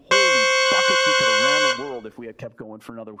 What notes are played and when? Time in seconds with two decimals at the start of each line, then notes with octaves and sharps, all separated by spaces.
0.11 C5 C#6 F#6